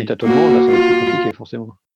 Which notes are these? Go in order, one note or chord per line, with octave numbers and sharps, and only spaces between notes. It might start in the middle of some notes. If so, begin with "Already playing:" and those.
A#3 F#4
F4